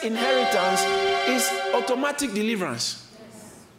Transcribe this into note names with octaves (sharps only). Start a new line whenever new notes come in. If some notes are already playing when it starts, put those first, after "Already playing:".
G4 C#5 F5 G5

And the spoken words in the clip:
inheritance is automatic deliverance.